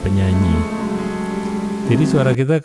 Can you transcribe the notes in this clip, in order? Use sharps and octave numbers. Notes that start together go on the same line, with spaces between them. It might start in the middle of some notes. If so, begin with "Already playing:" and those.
Already playing: C#3 F3 A3
G#3
A3
G#3
A3
G#3
A3
C#3 F#3 G#3
A3
G#3
G3
G#3
G3
C3 D#3 F#3 G#3
A3